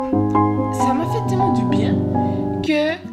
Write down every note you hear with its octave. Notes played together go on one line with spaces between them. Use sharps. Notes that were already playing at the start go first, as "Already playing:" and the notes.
Already playing: C4 G#5 C6
G#2
G#2 G#5 C6
C4
B3 G5 B5
B2
G#5
B2
G5 B5
B2
G2
F3
B3 G#5
G2